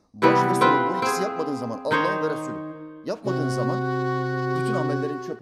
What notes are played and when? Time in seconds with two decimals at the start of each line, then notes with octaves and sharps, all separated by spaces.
0.22 C3 E3 G3 B3
0.61 C4 F4 B4
1.02 C4 G#4
1.91 D#3 D#4 C5 C#5
3.24 C3 F#4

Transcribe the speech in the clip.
baş ve sonu bu ikisi yapmadığın zaman Allah ve Resulü yapmadığın zaman bütün amellerin çöp